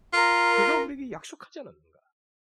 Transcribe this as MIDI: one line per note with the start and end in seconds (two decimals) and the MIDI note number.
0.13 0.86 65
0.13 0.81 70